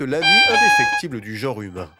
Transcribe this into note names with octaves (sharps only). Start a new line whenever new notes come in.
G5
G#5